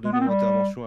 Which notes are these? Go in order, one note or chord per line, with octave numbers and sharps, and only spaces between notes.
G#3
B3
C4
G3